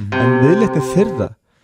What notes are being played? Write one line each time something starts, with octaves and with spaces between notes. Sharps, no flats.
C3